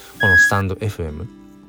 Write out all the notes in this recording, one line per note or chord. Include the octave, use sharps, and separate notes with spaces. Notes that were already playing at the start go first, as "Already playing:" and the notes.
G#6